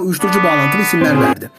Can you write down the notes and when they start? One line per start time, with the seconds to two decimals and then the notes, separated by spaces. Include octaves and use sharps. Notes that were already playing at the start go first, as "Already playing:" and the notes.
0.21 B3 D4
1.01 A#2 C4 C#4 G#4 C5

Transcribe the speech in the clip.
uyuşturucu bağlantılı isimler verdi.